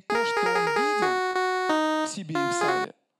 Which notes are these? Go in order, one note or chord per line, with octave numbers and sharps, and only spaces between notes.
G#4
A#4
G#4
A#4
G#4
A#4
G#4
F#4
F#4
D#4
F4
G#4
F#4